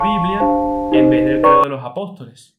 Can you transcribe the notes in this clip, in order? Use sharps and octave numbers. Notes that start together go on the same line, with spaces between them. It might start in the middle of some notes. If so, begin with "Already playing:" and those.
Already playing: C#5 F5 A5 C#6
D4 G4 C5 F5 A5
D#4 G4 C5 D#5
B4 D5 G5 A#5 C#6